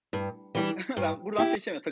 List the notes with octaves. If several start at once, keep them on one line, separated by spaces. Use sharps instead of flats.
G2
E3 G3 D4
G2
E4 G4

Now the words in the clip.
ben buradan seçemiyorum.